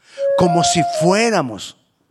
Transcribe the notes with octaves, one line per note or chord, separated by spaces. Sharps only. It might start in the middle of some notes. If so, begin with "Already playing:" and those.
C#5
F5
F5
D#5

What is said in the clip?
como si fuéramos